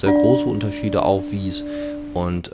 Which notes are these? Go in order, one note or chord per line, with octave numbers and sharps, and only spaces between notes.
D4 D5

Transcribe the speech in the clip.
sehr große Unterschiede aufwies und